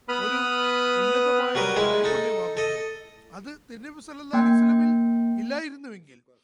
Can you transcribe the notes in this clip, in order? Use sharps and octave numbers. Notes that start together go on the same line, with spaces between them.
B3 B4 B5 D#6 F6
F#3 G3 A#4 B4
G#3 E4
D#4 A4
A4 D#5
A#3 G5